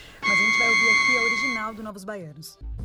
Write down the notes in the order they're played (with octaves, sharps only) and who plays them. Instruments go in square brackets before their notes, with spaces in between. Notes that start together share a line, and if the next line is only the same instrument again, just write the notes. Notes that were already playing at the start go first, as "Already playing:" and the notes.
[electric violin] C#6 C7